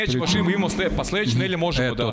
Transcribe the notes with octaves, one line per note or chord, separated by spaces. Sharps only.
D#3 F3 F#3 G#3 D4